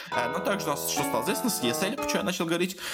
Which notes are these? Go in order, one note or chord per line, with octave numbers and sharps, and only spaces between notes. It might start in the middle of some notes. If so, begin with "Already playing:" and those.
E2 G3 D#4 B4
C#4 C#5 D5 F#5 A5 D6
F#2 F3 A3
D#3
D4 G#4 G#5